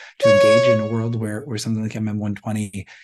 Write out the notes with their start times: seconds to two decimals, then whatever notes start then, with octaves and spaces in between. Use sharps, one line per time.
0.22 C#5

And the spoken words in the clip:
to engage in a world where where something like MM120